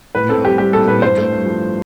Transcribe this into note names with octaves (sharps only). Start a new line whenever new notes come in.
A2 B4
C4 A4
G3 G4
G3 G4
A2 A4
A2 B4
G2 C5
A3
G2
F3